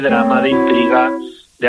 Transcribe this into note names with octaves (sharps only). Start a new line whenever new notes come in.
A3 A#3 C4 C#5
C4 E4 F#4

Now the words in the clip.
drama, de intriga, de